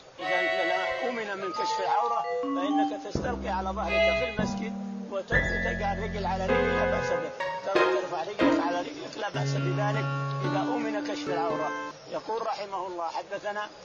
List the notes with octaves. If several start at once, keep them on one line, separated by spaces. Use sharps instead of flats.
F#4 C#5 E5 F#5
C5
D#6
A5
A#4
G#5
D6
F5
B4
C#4
D4
G5
C2
G#4 E5
G3 A#3
F1 C3 G#6 A6 B6
B3 G#4 C5
C#5 A#5
F4 F#4 A#4 C5 D#5 G#5
C#4 D4 E4 A#4 C5 D#5
C#3
C#4
C#4
D4
A4
C5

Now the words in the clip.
إذا أمن من كشف العورة فإنك تستلقي على ظهرك في المسجد وتجعل رجل على رجل لا بأس به. ترفع رجلك على رجلك لا بأس بذلك. إذا امن كشف العورة. يقول رحمه الله حدثنا